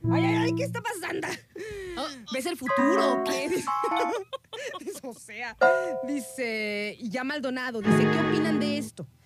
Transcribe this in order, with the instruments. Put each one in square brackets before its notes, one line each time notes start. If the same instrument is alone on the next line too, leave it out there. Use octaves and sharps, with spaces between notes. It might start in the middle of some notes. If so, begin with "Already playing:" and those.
[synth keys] A#2 F3 [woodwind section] E4
[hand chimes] C#5 C6 D#6 G#6 B6
A3 C#4 B5 A#6
F#4 E5 F#5 C#6
A5
G#5 C6 C#6 E6
E4 F5 A5 C#7
[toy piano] C5 E5 F#5 B5
[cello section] A2 D#3 A3 F#4 G#4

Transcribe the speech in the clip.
¡Ay, ay, ay! ¿Qué está pasando? ¿Ves el futuro o qué? O sea, dice, ya Maldonado, dice, ¿qué opinan de esto?